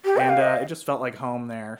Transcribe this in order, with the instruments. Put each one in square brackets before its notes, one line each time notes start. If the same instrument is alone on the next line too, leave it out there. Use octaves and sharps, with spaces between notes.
[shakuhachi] G4
G5
F5
D#5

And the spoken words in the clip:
and uh, it just felt like home there.